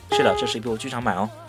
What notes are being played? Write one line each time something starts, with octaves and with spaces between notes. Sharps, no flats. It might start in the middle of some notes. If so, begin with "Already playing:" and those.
G#4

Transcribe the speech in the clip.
是的，这是一部剧场版哦。